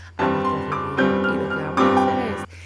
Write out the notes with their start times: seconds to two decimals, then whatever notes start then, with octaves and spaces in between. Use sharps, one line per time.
0.19 G2 G3 C4 A5
0.44 C6
0.72 D6
0.97 G2 G3 C4 G6
1.24 F6
1.50 F6
1.77 G2 G3 C4 D6
1.97 G5